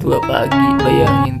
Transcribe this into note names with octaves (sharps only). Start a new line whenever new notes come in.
E4
C#4
G#4
C#4